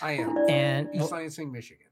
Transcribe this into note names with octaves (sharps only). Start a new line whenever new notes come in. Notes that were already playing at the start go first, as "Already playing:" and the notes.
E4
D4
D5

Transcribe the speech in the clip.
I am. And East Lansing, Michigan.